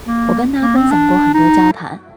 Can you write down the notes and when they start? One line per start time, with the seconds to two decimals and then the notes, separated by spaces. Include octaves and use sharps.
0.06 A#3
0.62 A#3
0.77 C4
0.91 D4
1.34 D#4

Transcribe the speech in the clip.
我跟他分享过很多交谈，